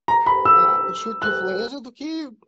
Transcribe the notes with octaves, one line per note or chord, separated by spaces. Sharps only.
A#5
B5
E6
F#6